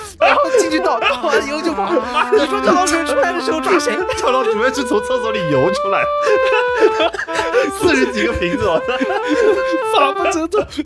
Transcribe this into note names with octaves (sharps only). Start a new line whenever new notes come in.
D5
D5
C5
C5
B4
A4
B3
A3
A3
G3
A3
B3
B3
C4
D4
C4
B3
C4
C4
D4
A4
G4
A4
B4
C5
C5
D5
C5
B4
A4
E4
G4
A4
B4
C5
C5
B4
C5
A4
B4
C5
C5
A4
G4
G4